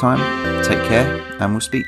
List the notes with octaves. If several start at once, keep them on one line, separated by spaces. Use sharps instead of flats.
C4 G4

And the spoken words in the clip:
time, take care, and we'll speak